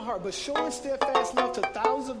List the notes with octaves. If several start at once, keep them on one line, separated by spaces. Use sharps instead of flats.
B3 G#4
D5 G#5
F3 F#4 A4
B3 F4 F#4
G5
A4